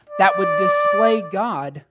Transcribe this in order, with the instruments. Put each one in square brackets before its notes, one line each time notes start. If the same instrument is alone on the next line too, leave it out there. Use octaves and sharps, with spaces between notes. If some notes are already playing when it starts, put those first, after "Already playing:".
[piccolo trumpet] D5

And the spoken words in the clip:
that would display God